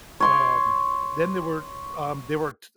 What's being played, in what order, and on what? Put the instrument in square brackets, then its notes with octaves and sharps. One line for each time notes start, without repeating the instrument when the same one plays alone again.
[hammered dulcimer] C#5 C6 D6